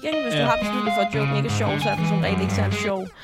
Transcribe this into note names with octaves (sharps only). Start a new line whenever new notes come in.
D#5
D#5
G#3
F5
C#3
G#2
D3
G#5
E3
F#2
G2
G#3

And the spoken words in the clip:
Ikke? Hvis ja. Ja. du har besluttet for, at joken ikke er sjov, så er den som regel ikke særlig sjov.